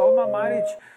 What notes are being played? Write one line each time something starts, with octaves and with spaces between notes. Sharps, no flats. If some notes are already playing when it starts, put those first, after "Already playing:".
Already playing: C5
C3 G#3 D#5